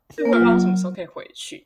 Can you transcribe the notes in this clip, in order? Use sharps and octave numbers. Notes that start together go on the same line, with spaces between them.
A#4
A#3
F4
F#3